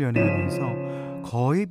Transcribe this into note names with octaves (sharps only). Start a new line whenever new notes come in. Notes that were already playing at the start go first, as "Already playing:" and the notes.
C#3 F3 C#4 B6 D#7 E7